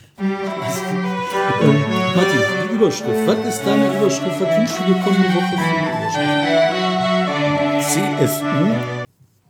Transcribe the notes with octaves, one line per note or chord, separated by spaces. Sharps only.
G3 G4
F#3 E4
G4
B4
G3
A2 A3 C#5
F#3 C#5
G3 D5
F#3
G3
A2 A3 F#5
F#5
C#3 C#4
E5
D3 D4
E3 E4 E5
F#3 F#4
F#3 F#4 F#5
G5
E3 E4 B5
A5
D3 D4 G5
E3 E4 F#5
F#3 F#4 E5
F#3 F#4 E5
D3 D4 D5
D3 D4 E5
F#5
E5
D3 D4
B2 B3 D5